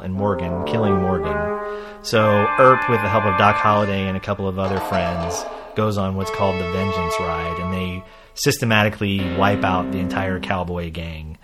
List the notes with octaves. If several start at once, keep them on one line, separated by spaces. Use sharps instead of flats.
C3
D2
G4
G#3
D4 C5 D5 G#5 D6
G#3 A#3 F#4
F3 D#4 A5
A#3 D#4 E5
D5
D3 F3
G#3
A4 E5 C#6
G3 C4 D4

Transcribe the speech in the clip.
and morgan killing morgan so Earp, with the help of Doc Holliday and a couple of other friends, goes on what's called the Vengeance Ride, and they systematically wipe out the entire cowboy gang.